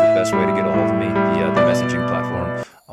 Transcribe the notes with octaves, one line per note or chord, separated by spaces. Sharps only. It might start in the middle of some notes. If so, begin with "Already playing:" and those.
Already playing: A2 E5
G3
A2
G3
B2 D5